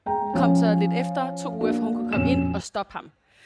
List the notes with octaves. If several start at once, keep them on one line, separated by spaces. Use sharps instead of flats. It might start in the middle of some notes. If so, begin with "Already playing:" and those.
G#3 G5 A#5
F3 C#4
A#3 D4 F#4
F2 C#4 E7